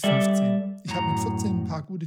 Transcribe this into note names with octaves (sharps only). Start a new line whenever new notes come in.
G3 A4 D5 E5
F#2 A2 A#5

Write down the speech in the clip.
15. Ich habe mit 14 ein paar gute